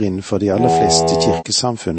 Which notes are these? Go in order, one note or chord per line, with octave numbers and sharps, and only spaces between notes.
E2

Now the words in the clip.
innenfor de aller fleste kirkesamfunn,